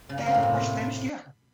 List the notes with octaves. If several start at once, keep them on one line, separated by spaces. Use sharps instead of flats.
C#3
A#3
C4
A2
C3